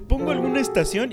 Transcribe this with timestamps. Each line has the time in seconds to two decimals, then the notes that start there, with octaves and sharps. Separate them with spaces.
0.19 F3 A4
0.27 F#4
0.35 G4
0.44 G#4
0.52 A4